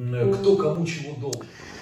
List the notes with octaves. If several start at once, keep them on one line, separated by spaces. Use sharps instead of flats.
G3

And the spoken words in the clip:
кто кому чего должен.